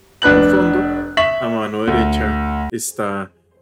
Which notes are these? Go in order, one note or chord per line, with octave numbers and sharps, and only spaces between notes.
F1 D4 B4 F#6 F#7
E5 C#6 B6 F#7
D2